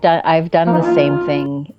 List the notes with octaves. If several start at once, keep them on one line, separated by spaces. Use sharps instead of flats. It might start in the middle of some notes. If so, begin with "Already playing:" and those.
A#3
D#4
E3
F4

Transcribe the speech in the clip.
done I've done the same thing,